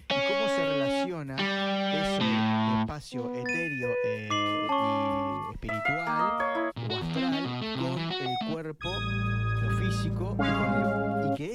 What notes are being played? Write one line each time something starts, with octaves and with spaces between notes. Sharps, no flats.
C#4
G3
A2
B3
A6 D#7
B4
D#4 D6 C7 F#7
C#4 A5 C#6
E5
F5
A#3
D#5
C#5
E4
A#2
F#4
E2
C4
C#4
B2
A3
C3
E3
F#4
F#5
A3
A1 G3 D#6 G#6
G#3 C#4 F5